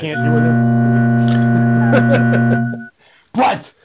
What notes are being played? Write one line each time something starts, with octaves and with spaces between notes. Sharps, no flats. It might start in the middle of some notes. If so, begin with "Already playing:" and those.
B2 A#3 F#6